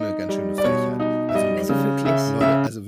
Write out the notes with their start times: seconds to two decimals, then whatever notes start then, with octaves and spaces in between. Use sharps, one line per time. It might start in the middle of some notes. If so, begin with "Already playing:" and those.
Already playing: D#4
0.29 G3
0.58 D5
0.64 B2 C#5
1.00 D#4
1.29 E5
1.34 G3 D#5
1.69 C#3
2.05 C#3 E5
2.41 C#3 E5